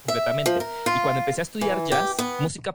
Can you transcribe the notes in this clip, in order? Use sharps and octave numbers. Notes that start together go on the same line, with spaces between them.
E5
F3
A#4
F4
E3
G4
B3